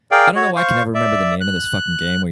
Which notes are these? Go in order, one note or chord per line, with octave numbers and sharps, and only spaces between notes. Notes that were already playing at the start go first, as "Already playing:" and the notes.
G#4 A#4 D5 F5 G5
F#4 C#5
C5 F5 C#6
D5 E5
F#6